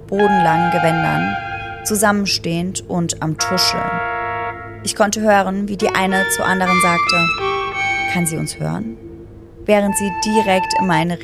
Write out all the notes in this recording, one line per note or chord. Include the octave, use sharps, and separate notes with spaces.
F5 G5 G#5
A#4 C#5 E5 F5
F#4
A#4 A6
D6 C7
E6
G4 C#6
G5 C#7
A5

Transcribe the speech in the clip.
bodenlangen Gewändern, zusammenstehend und am Tuscheln. Ich konnte hören, wie die eine zur anderen sagte, kann sie uns hören? Während sie direkt in meine